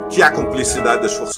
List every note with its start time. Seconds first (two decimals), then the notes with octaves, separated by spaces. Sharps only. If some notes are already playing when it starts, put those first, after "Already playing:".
Already playing: G#2 E3 G#3 D5 F#5
0.30 A2 G#3
0.67 F#5
0.76 A2 G#3 E5